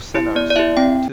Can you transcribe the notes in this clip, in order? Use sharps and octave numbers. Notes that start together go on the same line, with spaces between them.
E4 G4
B3 D5
D5
E4 G4 E5
C4 G5